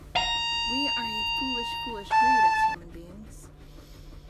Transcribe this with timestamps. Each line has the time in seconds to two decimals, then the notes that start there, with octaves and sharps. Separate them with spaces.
0.16 A#5
2.11 A5